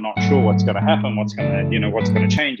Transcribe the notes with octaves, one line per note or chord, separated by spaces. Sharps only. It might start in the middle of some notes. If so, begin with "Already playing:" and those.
G#2 F#3 A3 F#5
A2 G#3
F#2 C#3 E3 A3 D5
G#2 F#3 A3 B4
A4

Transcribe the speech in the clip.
not sure what's going to happen, what's going to, you know, what's going to change,